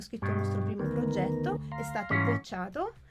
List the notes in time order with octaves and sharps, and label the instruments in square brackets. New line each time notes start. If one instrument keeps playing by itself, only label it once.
[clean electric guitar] G2 B2 [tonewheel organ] G4
[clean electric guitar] D2 [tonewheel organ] D#3 B3 A#4
[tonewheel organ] F5 A#5 C6
[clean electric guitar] G#2 E3 C#4